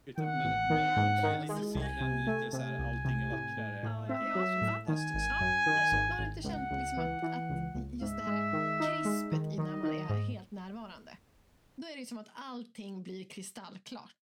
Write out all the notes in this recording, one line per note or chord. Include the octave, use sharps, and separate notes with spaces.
D#3 F#5
A1
D#3
G#2
D#3
G#3
C2 G#5
C3
A3
C3 G#5
C2
C3
A2
A2
A2
C4 E5
F#3
A2
D#3 G#5
G#1
F#2
D#3
G#1
G#1
C#2 F#5
C#2
E3
E3
C#2
C#2
G#2 E5
G#3
D#3
D#4
G#3
D#3
D#3 D#5
D#3
G#2